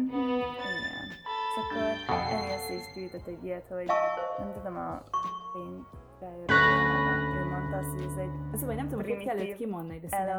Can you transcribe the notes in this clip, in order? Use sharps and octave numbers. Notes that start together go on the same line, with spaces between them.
B3
A6
A4 B5 A6
G2 G5 G6 A6
F2 B2 A4 F#5 G#5 C7
D#5 F5 G#5 A5 C#6 E6
C5
C#6
D2 A3 C#4 B4 C#5 B5 F#6 A#6